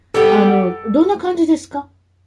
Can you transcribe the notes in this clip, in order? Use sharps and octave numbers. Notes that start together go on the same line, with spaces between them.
G3 B3 G4 A4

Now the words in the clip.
あの、どんな感じですか？